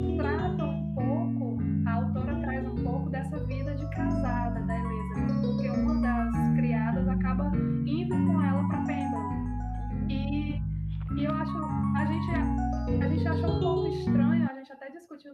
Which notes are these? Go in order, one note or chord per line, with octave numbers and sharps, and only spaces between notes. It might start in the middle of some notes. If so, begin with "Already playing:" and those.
Already playing: E2 B2 A#3 C#4 F#4
E4
G#4
D#2 D#3 G#3 F#4
E4
A#2 A#3 C#4
F#2 D#3 G#3 C#4
C#2 B2 A#3 F#4
E4
F#4
G#4
E2 D#3 F#3 C#4 A#4
A#1 G#2 D#3 B4
C#5
D#5
E5
G#1 G#2 F#3 A#3 C#4 F#5
E5
E5
C#2 C#3 F#3 A#5
B5
C#6
B5
D#2 C#3 G#3 B3 G#5
C#5
B4
C#5
A#1 A#2 A#3 E5
D#5
C#6
E6
D#2 D#3 A#3 G#5
A#1 G#2 F#3
D#2 C#3 E3 A#3
G#2 F#3 C#4 A#5
B5
C#6
B5
F#2 E3 A#3 C#4 G#5
F#5
G#5
B5
G#1 G#2 E3 B3
G#5
F#5
G#5
G#1 F#2 C#3 G#3 B3
A#1 G#2 D#3
D#2 C#3 G#3 C#4 E6
D#6
C#6
A#5
F#2 C#3 G#3 C#4 G#5
C#6
A#5
B5
B1 B2 A#3 C#4 B5
G#5
F#5
D#5
F#2 D#3 A#3 C#4 B4
B4
A#4
A#4
D#2 C#3 E3 G#4
F#4
G#4
A#2 F#3 A#3